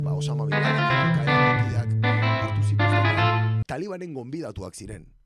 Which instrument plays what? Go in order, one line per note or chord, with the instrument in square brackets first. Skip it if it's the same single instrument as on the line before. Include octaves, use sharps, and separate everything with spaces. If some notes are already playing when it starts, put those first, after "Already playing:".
Already playing: [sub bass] D3
[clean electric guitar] G#3 B3
A3 C4
F4
[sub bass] C3 [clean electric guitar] C4 E4
[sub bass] E3
D3
[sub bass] D3 [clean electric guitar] B3 D4
[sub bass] C3
B2
A2
G#2
A2
[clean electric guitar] B3 D4
C4 E4
[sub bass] G#2
[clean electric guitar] D4 F4
D4 F4
E4 G#4
[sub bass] A2 [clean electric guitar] F4 A4